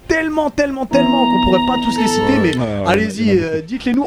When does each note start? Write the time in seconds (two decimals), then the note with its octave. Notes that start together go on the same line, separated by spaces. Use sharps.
0.91 E3 B3 E4 A#5
1.97 A4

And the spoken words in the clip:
tellement, tellement, tellement qu'on pourrait pas tous les citer, Ouais. mais Ouais, allez-y, euh, dites-les nous.